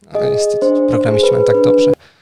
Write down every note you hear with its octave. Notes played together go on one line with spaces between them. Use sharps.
G#4 D#5
D4 C5
C5
G#4
B4
D4 B4